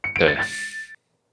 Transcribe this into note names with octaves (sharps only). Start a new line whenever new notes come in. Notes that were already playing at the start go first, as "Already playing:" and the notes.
C#7
D7
A6
A6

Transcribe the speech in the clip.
对。